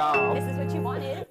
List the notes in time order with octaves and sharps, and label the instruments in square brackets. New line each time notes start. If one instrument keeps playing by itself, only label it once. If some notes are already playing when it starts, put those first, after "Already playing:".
[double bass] G#2 F3 [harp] G#4 F5 G#5 [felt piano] E7